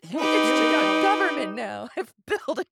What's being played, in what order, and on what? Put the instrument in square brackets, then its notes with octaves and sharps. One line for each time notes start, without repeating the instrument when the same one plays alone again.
[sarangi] D#4 [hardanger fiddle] G4 B4